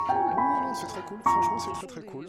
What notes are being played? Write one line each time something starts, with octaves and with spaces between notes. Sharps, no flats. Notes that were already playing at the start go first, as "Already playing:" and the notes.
Already playing: A#5 C#6
G5
G#5
G#5 B5
A#5 C#6